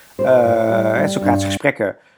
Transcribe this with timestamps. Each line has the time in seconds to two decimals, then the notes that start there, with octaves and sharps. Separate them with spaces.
0.18 A2 C5
0.45 A2
0.70 G3
0.96 G3
1.21 G2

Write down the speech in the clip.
Uh, Socratische gesprekken